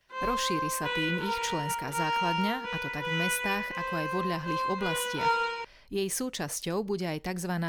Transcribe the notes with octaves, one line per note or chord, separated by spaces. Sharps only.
C5
B4
A#4
A#4
B4
B4
C5
C5
B4
A#4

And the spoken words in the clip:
Rozšíri sa tým ich členská základňa, a to tak v mestách, ako aj v odľahlých oblastiach. Jej súčasťou bude aj tzv.